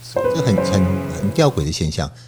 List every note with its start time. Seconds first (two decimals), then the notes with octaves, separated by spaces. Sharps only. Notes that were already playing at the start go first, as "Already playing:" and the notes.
0.16 C5
0.24 F#2 C#3 E3 B4
0.58 C5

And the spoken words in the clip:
这很很很吊诡的现象，